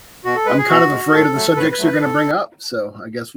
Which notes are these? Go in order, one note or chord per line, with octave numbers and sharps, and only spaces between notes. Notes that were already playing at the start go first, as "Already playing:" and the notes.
B2 F#4
A4
G#3 B4
G#4
B2 F#4
G#3
A2 A4
F#3 A3
A2 B4
B4
F#3 A3
B4
G#2 A4